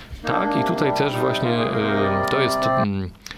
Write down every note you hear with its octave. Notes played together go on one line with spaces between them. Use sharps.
A#3 D#4
D4
D4
C3
G3 D4
C3 D#4
A#3 F4
G#4
C3 A#4
C5
A#4
D#5
G3 D5
C3
C4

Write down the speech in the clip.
Tak, i tutaj też właśnie y, to jest mm,